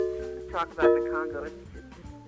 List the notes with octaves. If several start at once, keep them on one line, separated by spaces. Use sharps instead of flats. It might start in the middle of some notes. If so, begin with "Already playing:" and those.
Already playing: F#4 A4 D#5
F4 A#4 D#5